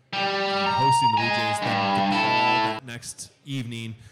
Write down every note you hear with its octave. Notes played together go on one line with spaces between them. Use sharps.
G3
A#5
D#5 G#5
G2
E4 A4